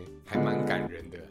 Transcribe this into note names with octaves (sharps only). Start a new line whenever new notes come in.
D3 G#3 B3 F4